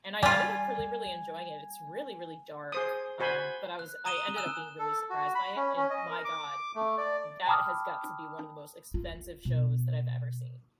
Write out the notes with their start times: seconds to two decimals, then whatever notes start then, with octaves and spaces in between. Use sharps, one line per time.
0.23 G3 F4 G#5
2.72 G#4 C5 D#6
3.20 F#4 C5 G#5 B5
3.79 F#6
4.05 A#5 D#6 D#7 E7 G7
4.36 G#5 E6 F#6 E7
4.79 A4
5.10 F#4
5.35 B5
5.56 C#4
5.77 C#4
5.90 D#5
6.10 A#4
6.25 D6
6.75 A3
6.98 D5
7.47 G5 A5 B5 D6 D#6 F6
8.94 F4
9.45 B2